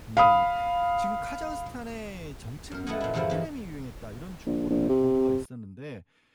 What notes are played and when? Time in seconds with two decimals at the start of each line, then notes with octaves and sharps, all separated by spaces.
0.17 F5 B5 D#6
2.71 F#2 A#4
2.87 B3 E4 A4 D#5 F#5 G#5
3.00 A#2 E4
3.14 E2 G2 D3 F3 A#3 E4
3.30 E3 D#4
4.46 A#1
4.70 A#1
4.89 C3